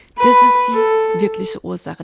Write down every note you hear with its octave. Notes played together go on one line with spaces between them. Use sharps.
B4
A4